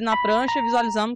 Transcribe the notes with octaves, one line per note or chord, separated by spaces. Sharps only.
B5
A#5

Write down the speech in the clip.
na prancha, visualizamos